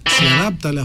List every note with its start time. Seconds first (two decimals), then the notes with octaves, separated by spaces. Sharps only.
0.07 E3
0.13 C4
0.19 E3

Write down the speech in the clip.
se adapta a la